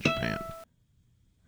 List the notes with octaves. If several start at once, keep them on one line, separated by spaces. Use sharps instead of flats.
E5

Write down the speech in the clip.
Japan.